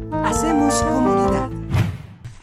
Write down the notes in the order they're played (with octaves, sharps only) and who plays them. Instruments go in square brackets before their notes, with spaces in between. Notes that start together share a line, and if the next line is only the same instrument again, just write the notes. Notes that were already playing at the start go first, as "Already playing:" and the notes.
[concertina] D#4
[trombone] A#3 [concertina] A4
[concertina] G5
D5
D#4
[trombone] G3 [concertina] G4
[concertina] C4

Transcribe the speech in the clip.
Hacemos comunidad.